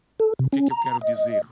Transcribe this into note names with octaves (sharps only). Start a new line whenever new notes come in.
A4
C3
C#4
A#5
D#5